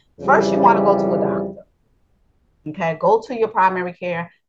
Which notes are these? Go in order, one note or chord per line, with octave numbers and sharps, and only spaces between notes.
F2 C#3 E3 G3